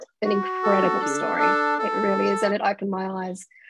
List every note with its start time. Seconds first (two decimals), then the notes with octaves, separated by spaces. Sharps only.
0.24 F#4
0.63 A4
1.01 D4
1.39 A4
1.78 A4